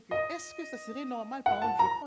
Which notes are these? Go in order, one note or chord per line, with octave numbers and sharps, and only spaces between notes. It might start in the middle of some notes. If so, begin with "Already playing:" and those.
D#5
F#5
A5
A#5